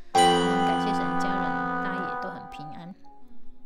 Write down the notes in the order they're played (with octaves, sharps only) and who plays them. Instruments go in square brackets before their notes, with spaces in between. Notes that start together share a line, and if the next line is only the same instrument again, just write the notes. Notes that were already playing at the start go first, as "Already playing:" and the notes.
[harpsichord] F2 B5 [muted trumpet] B3 [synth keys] G5